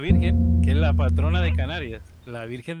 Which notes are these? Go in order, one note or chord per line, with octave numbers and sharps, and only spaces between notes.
B1 E2 F3 A#3